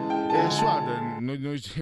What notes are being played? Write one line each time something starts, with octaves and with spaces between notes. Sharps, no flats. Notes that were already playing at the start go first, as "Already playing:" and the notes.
Already playing: C#3 E3 G#3 A5
G5
A5
D3 F3 G#3 G#5
G#5
A5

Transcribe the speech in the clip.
Eh, Suad, noi, noi,